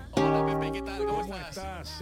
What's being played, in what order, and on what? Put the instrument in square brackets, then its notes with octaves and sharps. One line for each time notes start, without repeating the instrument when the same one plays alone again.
[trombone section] D#3 [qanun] C#4 G4
[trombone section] G#4